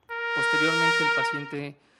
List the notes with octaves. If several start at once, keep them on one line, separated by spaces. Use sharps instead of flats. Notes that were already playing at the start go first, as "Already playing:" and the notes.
A#4